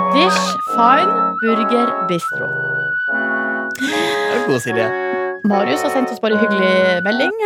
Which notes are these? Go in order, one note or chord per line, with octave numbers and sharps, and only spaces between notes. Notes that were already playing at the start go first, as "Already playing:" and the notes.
Already playing: E2 C#3 F#3 C#6
D#6
C#6
D#6
G#2 D#3 F#3 A3 C#4 E6
F#6
A2 G#3 C#4 F#4 C#5 E6
E6
C#2 C3 D#3 F#6
C#3 E3 A3 C4 F#4
F#6
C#3 G#3 D#4 G#4 G#6
F#3 C#4 F#4
F#3 C4 F#4 A4 D#5
C#2 C#3 G#3 F#6
F#3 A3 C4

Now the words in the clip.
Dish Fine Burger Bistro. Det er god, Silje. Marius har sendt oss bare hyggelig melding.